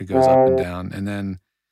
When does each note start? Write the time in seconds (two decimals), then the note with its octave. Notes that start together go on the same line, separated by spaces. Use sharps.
0.14 C3